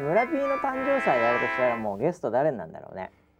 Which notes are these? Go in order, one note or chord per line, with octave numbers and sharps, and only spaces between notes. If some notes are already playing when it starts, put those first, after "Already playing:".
Already playing: B3 E4
C6
D6
A3 C4 E4
D6
C6